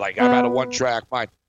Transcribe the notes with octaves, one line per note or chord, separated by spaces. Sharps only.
B3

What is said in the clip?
Like I've had a one track mind,